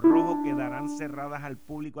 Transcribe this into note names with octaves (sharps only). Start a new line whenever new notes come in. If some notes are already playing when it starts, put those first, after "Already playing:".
E4
D4